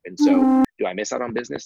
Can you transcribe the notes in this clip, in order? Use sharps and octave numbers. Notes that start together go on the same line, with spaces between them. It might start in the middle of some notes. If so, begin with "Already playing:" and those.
D4
C#4
C4